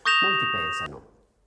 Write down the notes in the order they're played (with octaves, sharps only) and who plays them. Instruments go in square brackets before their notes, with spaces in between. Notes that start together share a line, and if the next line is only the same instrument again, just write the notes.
[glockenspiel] C#6 D#6 G6 A#6 E7 F7